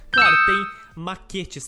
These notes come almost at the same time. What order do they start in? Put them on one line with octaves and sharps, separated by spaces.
G6 E6 C#7 D#6